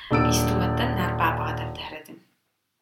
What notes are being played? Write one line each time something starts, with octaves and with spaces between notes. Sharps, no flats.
D#1 D4 E6 D7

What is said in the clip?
издуаттан нар папаға таптарадым.